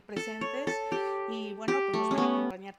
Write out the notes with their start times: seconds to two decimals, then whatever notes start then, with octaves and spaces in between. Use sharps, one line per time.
0.16 A4
0.41 C#5
0.67 A4
0.92 G4
1.68 G4
1.94 A3
2.11 C#4
2.18 B3